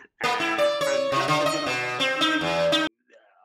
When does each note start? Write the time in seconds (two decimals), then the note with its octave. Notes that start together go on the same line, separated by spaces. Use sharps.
0.24 A#3
0.40 E4
0.58 D5
0.81 C#5
1.12 C3
1.28 D3
1.46 D#5
1.66 B2
2.00 C4
2.21 D#4
2.41 E2
2.72 D#4